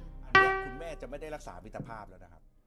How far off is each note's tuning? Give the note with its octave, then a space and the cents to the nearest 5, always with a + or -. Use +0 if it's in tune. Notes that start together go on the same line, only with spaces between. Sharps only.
G4 -35